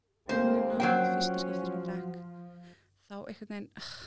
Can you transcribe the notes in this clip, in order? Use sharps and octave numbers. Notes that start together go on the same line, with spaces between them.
D#2 A3 A#3 C4 C5
F3 F#3 C#4 C5 G5